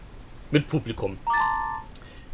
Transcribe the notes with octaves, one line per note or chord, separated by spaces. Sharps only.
A5 A#5 C6 D6 A6